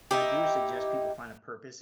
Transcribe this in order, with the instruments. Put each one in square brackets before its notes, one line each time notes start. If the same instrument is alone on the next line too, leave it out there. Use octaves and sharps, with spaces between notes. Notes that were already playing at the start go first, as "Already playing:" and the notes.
[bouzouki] D#4 E4 G4